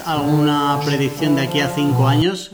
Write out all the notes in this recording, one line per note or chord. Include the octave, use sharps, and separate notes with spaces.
D3
D3
E3
F3
B2